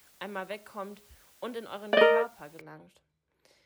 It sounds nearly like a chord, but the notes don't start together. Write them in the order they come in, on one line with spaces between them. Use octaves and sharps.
D5 D#5 A#4